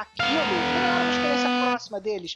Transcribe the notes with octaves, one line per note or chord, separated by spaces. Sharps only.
B3 F5